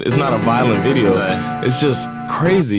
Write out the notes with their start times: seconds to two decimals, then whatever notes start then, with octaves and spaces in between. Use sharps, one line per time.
0.11 E3 G3
0.27 D3 F3
0.42 A#2 D3
0.58 D3 F3
0.74 E3 G3
0.89 D3 F3
1.05 D3 F3
1.29 A#2 D3
2.45 C3 E3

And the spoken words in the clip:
It's not a violent video. No. It's just crazy.